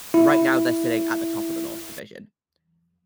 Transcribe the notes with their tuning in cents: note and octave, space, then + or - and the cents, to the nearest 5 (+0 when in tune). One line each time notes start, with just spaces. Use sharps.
E4 +5